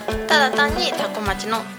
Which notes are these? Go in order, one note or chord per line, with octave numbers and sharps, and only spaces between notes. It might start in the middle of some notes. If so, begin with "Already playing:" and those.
A3
A3
A3
B3
E4
D4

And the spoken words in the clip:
ただ単にタコ町の